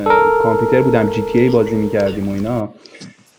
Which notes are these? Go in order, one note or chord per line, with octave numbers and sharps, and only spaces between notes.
A4 A#4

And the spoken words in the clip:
کامپیوتر بودم جی تی ای بازی می‌کردیم و اینا.